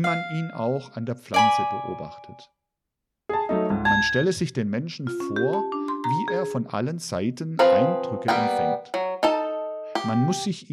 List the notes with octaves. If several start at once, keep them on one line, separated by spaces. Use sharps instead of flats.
F5
D5 G#5 B5
G#4 A5
F#3 A3 D#4
C#2 G#2
A5 G#6
F4
C#4
G4
A5
D4
C6
A#5
G#4
F3 C4 G#4 B4 F5
G3 A#3 B3 G5
F#3
D#4 A4 A5
G4